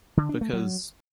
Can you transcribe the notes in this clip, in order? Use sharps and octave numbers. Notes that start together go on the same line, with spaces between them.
D3
D4
A3
F#3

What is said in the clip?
because,